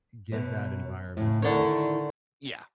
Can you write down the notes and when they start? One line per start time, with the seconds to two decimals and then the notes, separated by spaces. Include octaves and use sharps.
0.32 F#2 B2
1.17 A2 C#3
1.42 D3 D#3 E4 C#5